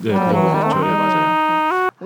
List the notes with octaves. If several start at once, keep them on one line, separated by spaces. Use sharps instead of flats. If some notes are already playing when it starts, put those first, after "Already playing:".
G3
F#3
G3
A3
C4
D#4
F#4